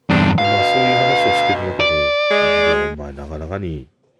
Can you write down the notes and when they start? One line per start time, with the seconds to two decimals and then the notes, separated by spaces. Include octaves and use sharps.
0.10 E2 G2 C4 D4
0.38 D2 B2 F5
1.80 D5
2.31 G#3